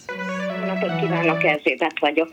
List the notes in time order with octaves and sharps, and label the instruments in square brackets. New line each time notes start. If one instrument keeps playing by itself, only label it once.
[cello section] F#3 [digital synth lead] B4
[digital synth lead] B4
C#5
D5
[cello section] F#3 [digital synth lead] E5
[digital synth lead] E5
E5
[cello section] E3 [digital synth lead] F#5
[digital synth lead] E5
C#5
D5
D5